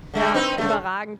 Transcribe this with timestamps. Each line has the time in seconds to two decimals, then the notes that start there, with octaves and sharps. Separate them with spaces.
0.14 D3 G#3 A3
0.34 C4 D#4 B4
0.58 C#3 A3